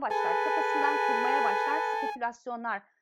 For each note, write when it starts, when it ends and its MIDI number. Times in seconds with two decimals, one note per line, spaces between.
0.10 1.78 68
0.10 2.10 69
0.10 1.97 71
0.10 2.14 80